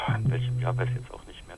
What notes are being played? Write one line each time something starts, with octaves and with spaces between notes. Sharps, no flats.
A2
B2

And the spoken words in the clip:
In welchem Jahr weiß ich jetzt auch nicht mehr.